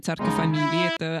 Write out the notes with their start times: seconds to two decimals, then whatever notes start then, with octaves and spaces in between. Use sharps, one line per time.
0.19 D#2 C#3 G#3 D#4
0.53 E4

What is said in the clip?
царской фамилии. Это